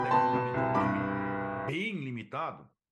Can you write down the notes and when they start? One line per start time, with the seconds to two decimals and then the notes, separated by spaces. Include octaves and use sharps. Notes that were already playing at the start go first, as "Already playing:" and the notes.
Already playing: B2 G5 B5
0.11 B2 A5 C6
0.33 B2
0.54 C2
0.74 G2 B5 D6